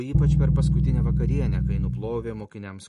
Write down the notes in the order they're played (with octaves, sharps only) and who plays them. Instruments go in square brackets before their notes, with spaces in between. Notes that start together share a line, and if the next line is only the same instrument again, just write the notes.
[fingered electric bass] B1 D3 E3